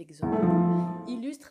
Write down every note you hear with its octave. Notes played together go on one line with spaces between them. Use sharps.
E2
A3
F3